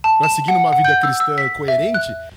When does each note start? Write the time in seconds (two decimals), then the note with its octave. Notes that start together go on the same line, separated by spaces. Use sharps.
0.04 A5
0.23 E7
0.48 F#5
0.73 F#5
0.85 G6
1.03 E6
1.20 E6
1.38 B6
1.68 E5
1.94 F#6